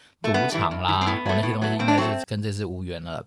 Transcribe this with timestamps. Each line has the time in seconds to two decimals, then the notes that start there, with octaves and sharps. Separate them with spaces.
0.24 A3
0.34 G2 B3
0.52 E3 G3
0.71 G2
0.88 E3
0.93 G3
1.01 C4
1.06 A2 B3
1.26 F#3 A3
1.43 A2
1.62 F#3 A3
1.79 G2 C4
1.88 D4
1.97 F#3 A3 C4